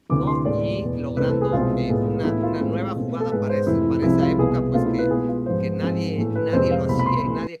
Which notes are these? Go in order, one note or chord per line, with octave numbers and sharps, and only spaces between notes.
D2 C3 E3 D6
C6
A2 G#3 B3 D5
E2 B2 B3
C2 C3 E3 A3 C4 B4
A4
G#4
C2 B2 G#3 C4 F4
A2 G#3 B3
A2 E3 B3 E4
F4
A2 G#3 C4
B2 A3 C4
A4
G#2 G#3 B3 B4
C5
F2 C3 E3 A3 C4 E4
C2 C3 F3 G#3 C4 E4
F4
C2 B2 B3 G#4
B2 A3 C4 F4
E4
B4
B2 G#3 B3 G#4
F4
G#2 F3 G#3 B3 C5
G#2 F3 G#3 C4
A2 E3 A3
B4
F2 C3 G#3 C4 C5
F5
C2 B2 A3 C4 B5
B5
C6
C3 E3 A3